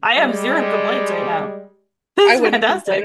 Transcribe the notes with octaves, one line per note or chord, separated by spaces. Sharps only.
G3 G#3